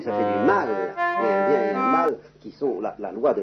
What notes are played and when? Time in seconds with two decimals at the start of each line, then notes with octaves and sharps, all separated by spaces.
0.03 G#2
0.61 G3
0.96 F4
1.16 G3
1.72 C4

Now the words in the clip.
ça fait du mal, et un bien et un mal qui sont la loi de